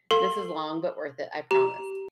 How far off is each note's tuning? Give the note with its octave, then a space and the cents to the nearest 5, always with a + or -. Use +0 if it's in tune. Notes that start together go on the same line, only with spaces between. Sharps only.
A4 +30 F5 +0 C6 +30
G4 -20 A#5 +10